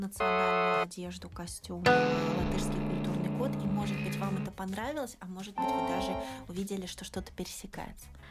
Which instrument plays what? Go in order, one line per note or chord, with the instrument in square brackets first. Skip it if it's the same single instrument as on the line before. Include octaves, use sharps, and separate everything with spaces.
[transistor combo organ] A4 C#5 E5 F#5 C6 D#6
[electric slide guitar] D3 G#3 [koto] B3
[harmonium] A3 C#4 [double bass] C4 [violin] G5 A#5 [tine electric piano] A5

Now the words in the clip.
национальную одежду, костюм, э, латышский культурный код, и, может быть, вам это понравилось, а может быть, вы даже увидели, что что-то пересекается?